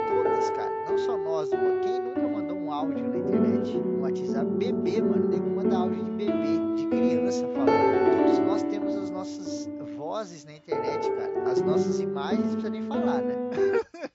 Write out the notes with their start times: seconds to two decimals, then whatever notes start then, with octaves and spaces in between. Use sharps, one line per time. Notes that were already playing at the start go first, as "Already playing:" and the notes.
Already playing: A4
0.09 G4
0.25 A4
0.89 G4
1.52 F#4
2.16 D4
2.79 C#4
2.95 B3
3.14 F#3
3.24 G3
3.33 A3
3.42 B3
3.74 F#3
4.28 A3
4.37 G3
4.53 F#3
4.69 A3
4.85 F#3
4.95 A3
5.01 G3
5.33 F#3
5.64 A3
6.27 E4
6.91 B3
7.55 C#4
7.67 A4
7.80 G4
7.93 F#4
8.06 E4
8.18 D4
8.81 D4
9.45 D4
10.72 A4
10.88 A4
11.04 G4
11.35 F#4
11.57 F#3
11.67 G3
12.31 A3
12.94 B3
13.57 G4